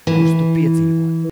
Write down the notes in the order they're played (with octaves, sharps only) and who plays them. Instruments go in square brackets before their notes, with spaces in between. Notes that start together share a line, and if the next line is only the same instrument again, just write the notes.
[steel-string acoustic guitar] E3